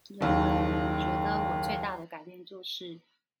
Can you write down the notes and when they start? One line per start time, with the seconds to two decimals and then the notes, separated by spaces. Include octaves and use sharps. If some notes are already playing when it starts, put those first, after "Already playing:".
0.21 F#1 D#2